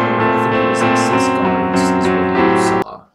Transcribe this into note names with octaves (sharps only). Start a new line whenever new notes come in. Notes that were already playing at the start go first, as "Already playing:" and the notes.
Already playing: A#2 A3 C4
A#2 A3 C4
A#2 A3 C4
A#2 A3 C4
F#2 F#3 C4
F#2 F#3 C4
F#2 F#3 C4
F#2 F#3 C4
A2 F#3 C4 G4
G4